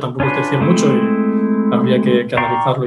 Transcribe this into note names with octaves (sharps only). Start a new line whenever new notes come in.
C#4 D4 F4 B4
G#3 A3 C4 E4
D5 F5 G5 A#5 C#6